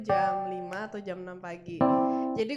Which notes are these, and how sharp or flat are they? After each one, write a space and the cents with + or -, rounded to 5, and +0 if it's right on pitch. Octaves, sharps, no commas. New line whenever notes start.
D5 +0 G5 +0
C4 +0 E4 +0 D5 +0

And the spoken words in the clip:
jam 5 atau jam 6 pagi. Jadi